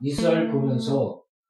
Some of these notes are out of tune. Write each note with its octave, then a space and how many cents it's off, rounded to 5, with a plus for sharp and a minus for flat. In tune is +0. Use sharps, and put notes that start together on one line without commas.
A3 +35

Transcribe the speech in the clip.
이스라엘 보면서